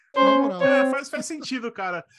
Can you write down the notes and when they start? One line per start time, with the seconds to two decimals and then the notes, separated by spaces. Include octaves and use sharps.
0.16 C#4 C5
0.61 C4 C#5